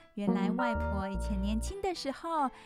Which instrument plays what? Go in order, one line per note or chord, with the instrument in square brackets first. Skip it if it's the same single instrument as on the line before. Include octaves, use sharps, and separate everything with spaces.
[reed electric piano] F#3 A#3
D5 A#5 F6
[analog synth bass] D#2
A#1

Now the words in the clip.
原来外婆以前年轻的时候